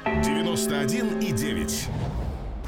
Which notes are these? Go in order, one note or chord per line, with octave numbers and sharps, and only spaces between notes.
A3 F#4 G4 E5 G5 A5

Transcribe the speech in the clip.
91,9.